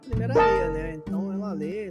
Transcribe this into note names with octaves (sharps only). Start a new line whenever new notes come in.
A#2 F3
F#1 A#4 D#5 A5
G3